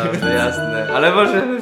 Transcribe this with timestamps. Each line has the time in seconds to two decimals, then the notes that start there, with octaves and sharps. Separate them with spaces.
0.22 F2 D4 F#6
0.54 D#3 E4
0.89 F#4 A4 D5
1.25 F4